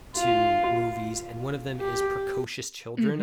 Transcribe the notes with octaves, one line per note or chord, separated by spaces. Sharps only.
F4
G4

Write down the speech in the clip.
to movies, and one of them is precocious children.